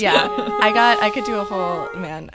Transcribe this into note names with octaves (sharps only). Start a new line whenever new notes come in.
G#4
G#4
G#4
F#4
G#4
F#4
G#4
A#4